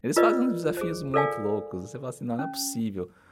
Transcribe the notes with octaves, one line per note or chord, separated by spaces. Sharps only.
F4 A#4 B4 D5 D#5
G#4 C5
A4 A#4 D5 F5 G#5
C#4